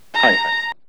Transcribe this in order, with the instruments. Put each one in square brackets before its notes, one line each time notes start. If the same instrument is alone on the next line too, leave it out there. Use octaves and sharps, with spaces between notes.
[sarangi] A#5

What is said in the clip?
はい、はい。